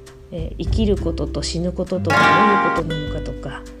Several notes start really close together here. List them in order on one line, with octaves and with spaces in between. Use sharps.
C#4 F4 A#3 G#3 G4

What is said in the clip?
えー、生きることと死ぬこととはどういうことなのかとか